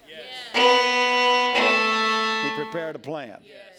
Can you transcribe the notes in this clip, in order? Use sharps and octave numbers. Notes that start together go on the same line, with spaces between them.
B3
A3